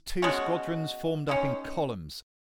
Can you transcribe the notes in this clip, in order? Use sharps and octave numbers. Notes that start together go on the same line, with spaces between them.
B2 G#3 C#4 F#4
D#3 G#3 C#4